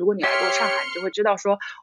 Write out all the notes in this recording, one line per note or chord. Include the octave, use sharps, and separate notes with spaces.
G4 C#5 E5 C6 F6 C#7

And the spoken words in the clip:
如果你来过上海，你就会知道说，